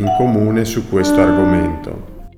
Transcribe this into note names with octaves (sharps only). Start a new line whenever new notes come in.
E5 F#5
D4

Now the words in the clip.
in comune su questo argomento.